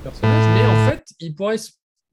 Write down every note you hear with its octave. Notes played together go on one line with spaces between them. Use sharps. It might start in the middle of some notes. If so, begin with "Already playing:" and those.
A2